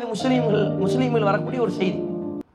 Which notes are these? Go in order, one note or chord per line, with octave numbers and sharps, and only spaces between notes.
D#3 F5
D#3 D#5
D4 D#5
A#3 D5
D#3 G4
D#3
D4
A#3
F3
F3
D4
G#3
F3
F3
D4